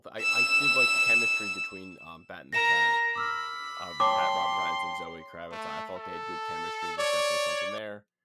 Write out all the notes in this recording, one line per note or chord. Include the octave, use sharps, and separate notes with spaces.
E6 E7
A#4 A#5 A#6 E7
B5 D6 E6 F6
C#5 G5 A5 C6 D6
A3
A4
C#5 D5